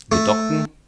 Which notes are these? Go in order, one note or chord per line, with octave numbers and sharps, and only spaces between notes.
A3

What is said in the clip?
gedockten